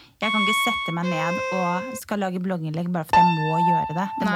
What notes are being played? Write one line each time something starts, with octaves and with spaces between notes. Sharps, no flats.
C#6
C5
A5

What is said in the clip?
Jeg kan ikke sette meg ned og skal lage blogginnlegg bare fordi jeg må gjøre det. Det Nei.